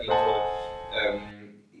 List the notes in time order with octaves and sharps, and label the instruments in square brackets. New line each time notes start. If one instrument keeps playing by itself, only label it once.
[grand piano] A4 C5 D#5 F#5 G#5 A5